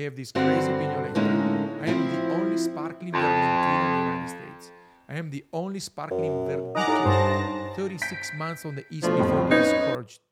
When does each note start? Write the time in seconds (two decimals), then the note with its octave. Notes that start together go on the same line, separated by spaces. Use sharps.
0.35 G2 D3 G3 C4 F#4 C5
1.15 A2 D3 G#3 A#3 C#4 D#4
1.87 F3 C4 E4
3.14 F2
6.11 F#2
6.75 D#4 F#5 G#5 A#5 D6 D#6 F#6
6.87 A2 D#4 G4 C#5
7.05 G2 C5 A5 A#6
8.02 G6 B6 D7
9.03 B2 F3 A3 D4
9.19 F2 A2 G3
9.51 C#4 D#4 B4 G#6